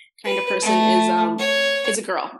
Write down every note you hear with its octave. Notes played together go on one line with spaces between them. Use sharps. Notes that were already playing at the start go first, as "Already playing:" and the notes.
B4
A3
C#5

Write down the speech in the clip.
kind of person is, um, is a girl.